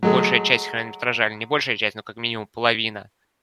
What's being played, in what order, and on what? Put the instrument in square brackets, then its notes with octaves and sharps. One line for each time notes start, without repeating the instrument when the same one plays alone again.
[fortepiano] F#3 G#3 A3